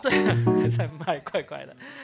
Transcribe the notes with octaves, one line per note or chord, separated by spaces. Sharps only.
G3 D4 F#4 A#4
A#2
F#3 A3 D#4 F#4
A#2